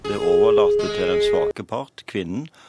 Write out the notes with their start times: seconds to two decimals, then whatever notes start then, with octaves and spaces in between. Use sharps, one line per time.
0.04 G#4
0.79 G#3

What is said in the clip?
Det overlater til den svake part, kvinnen,